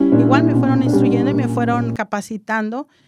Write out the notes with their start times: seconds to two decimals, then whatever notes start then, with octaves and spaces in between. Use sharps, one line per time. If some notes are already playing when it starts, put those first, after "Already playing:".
Already playing: G3 C#4 E4
0.12 A#2 D4
0.32 E4
0.53 B2 C#4
0.86 D4
0.93 G3 C#4
1.33 A#2
1.72 A#2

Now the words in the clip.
igual me fueron instruyendo y me fueron capacitando.